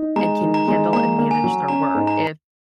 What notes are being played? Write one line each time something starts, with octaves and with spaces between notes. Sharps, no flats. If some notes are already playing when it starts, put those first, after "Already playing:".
Already playing: D#4
G#3 A#5
D#3
A#5
G#3
A#3 A#5
A#3
G#5
F#3
C#4 A#5
G#2
A#5